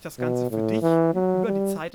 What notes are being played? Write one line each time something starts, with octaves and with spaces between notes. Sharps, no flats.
B2
A2
E3
F#3
G3